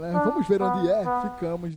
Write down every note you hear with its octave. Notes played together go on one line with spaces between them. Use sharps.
D4
B3
B3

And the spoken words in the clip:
né? Vamos ver onde é. Ficamos